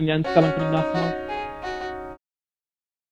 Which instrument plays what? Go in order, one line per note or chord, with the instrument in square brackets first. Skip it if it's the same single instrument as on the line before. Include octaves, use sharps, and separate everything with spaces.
[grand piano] C#4 [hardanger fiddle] F#4
[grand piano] C#4
D#4
D#4
[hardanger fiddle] F#4
G#4
F#4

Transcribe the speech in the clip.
aan die instelling van die nagmaal.